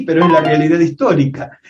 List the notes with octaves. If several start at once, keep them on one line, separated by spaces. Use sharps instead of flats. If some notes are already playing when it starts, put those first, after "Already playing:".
C6
B5
D#5
F5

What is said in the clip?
pero es la realidad histórica,